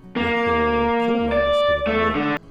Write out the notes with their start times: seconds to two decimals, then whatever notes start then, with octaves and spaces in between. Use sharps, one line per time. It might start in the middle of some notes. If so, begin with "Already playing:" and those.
0.16 A#3
1.32 D5
1.87 A3
2.15 D3